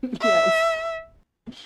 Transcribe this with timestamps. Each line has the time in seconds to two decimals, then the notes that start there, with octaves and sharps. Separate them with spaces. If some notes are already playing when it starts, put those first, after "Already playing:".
0.21 E5